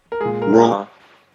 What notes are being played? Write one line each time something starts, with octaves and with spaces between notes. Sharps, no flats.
A#4
A#2 G#3 G#4
A#4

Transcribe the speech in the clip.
¿no?